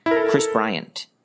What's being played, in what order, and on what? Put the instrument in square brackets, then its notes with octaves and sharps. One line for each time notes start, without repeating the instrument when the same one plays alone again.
[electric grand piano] E4
A#4
A4